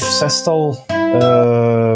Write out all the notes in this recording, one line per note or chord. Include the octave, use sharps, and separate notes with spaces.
C4
E4
E5